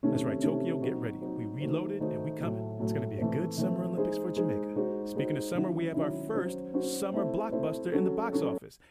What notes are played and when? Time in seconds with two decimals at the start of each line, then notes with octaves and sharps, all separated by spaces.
0.03 C3 D#3 A3 C#4
0.42 C3 D#3 A3 C#4
0.82 F#3 C4 D#4 F#4
1.21 F#3 C4 D#4 F#4
1.60 D#3 A3 D#4 F#4 C5
2.00 D#3 A3 D#4 F#4 C5
2.40 A2 F#3 A3
2.79 A2 F#3 A3
3.18 E3 A3 C4
3.58 E3 A3 C4
3.97 G#3 D#4 G#4 C5
4.37 G#3 D#4 G#4 C5
4.76 G#3 D#4 F#4 C5
5.15 G#3 D#4 F#4 C5
5.54 D#3 F#3 C#4 E4
5.94 D#3 F#3 C#4 E4
6.34 F#3 C#4 F#4 C5
6.73 F#3 C#4 F#4 C5
7.13 A3 C4 E4 C5
7.52 A3 C4 E4 C5
7.92 F#3 C#4 F#4 A4
8.31 F#3 C#4 F#4 A4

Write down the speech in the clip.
That's right, Tokyo, get ready. We reloaded and we coming. It's going to be a good Summer Olympics for Jamaica. Speaking of summer, we have our first summer blockbuster in the box office.